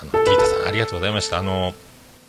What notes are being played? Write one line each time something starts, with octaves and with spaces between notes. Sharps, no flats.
A4
B4
A4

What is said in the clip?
あの、ティータさん、ありがとうございました。あの、